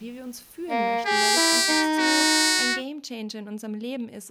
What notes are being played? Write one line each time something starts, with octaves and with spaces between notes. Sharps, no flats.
A#3
G4 G#4
E4
D#4
F#4